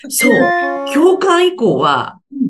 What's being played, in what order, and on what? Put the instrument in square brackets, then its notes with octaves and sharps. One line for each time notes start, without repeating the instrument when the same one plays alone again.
[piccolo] C7
A#6
[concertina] F4 [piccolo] A6
[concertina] C#4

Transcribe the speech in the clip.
そう。共感以降は、